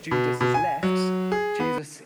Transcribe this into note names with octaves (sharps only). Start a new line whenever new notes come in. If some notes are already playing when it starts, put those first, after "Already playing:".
B2
B2
G#5
F#3
G#4
B3